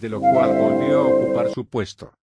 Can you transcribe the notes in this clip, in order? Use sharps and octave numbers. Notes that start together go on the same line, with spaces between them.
G2 D3 G3 C4 E4
F5
E5
C5